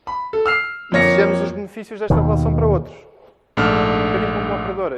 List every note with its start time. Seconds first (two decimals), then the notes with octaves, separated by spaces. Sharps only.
0.07 B5
0.33 A4
0.46 E6 F6 C7
0.92 F2 A#3 C#5 A#6 C#7
2.10 D#2 B2 D#3
3.57 A#1 G#2 A3 D4 A4 F6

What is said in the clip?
e desejamos os benefícios desta relação para outros. Um bocadinho como uma operadora.